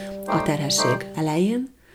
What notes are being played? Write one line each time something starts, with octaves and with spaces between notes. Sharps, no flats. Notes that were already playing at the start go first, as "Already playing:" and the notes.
Already playing: G3
A3 D#4 G4 C5 G5
A3 D#4 G4 C5 G5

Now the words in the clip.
a terhesség elején,